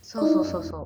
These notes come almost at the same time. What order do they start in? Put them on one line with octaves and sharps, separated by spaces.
D5 D#4 E4